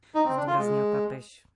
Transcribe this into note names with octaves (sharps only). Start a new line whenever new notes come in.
D#4
C4
D4
F4
G#3